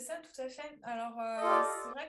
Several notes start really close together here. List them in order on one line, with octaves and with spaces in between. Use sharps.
D#5 A4 F4 G4 D5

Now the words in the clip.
ça, tout à fait. Alors, euh, c'est vrai